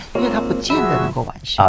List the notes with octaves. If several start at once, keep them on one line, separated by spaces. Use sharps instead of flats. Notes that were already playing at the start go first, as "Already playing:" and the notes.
G#1 A#3 C4 F4 A#4 C#5
F3 F#4 G#4 E5 B5 E6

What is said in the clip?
因为它不见得能够完成啊。